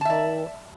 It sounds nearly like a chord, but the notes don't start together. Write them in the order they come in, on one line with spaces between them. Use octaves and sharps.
A5 E5 D5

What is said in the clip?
whole